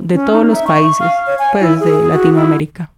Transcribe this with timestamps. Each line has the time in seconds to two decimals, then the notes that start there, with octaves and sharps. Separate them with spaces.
0.13 C#4
0.32 D#4
0.54 E5
0.67 C#6
0.99 F5
1.26 C#5
1.39 G#5
1.61 E4
1.80 G#4
2.13 F#4
2.36 E4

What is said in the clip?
de todos los países, pues de Latinoamérica.